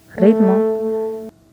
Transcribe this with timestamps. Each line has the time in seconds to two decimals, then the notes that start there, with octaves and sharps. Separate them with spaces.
0.18 A3
0.80 A3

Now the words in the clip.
ritmo,